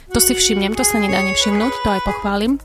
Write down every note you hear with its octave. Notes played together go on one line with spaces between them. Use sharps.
F#4
G#4
C#5
B4
G#4
B4
G#4